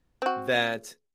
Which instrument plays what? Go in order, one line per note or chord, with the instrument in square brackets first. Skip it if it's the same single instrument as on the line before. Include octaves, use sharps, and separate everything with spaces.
[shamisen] C4 F#4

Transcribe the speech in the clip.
that